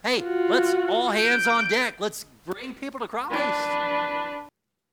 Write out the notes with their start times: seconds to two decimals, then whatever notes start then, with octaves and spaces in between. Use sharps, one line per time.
0.20 F4 F#4
1.15 G6 D7
3.30 D4 B4